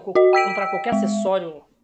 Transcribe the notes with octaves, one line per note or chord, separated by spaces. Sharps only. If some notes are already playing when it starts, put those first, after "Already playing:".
F#4 D#5
G5 E6 B6 D7
G#3